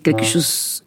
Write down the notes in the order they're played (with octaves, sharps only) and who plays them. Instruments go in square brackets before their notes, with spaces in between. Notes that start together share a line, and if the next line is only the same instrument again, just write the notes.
[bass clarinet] A2